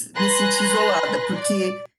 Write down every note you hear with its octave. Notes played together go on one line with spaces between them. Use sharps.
B4 G#5 A#5 C6 F#6 A#6
D5